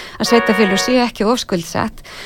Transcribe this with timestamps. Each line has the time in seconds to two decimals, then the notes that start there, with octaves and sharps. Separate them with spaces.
0.24 B3 F#4 A#4 C#5